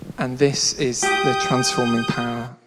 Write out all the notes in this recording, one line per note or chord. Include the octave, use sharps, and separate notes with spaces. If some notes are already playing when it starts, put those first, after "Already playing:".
G4 D#6 G6